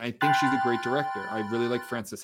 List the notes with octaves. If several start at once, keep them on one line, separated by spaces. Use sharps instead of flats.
G5 B5 C6 F6 F#6 A6